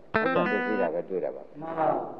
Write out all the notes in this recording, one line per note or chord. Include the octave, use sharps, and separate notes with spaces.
A3
C4
F3
B3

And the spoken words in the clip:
ဖောက်ပြန်ပျက်စီးတာပဲတွေ့တာပါမှန်ပါ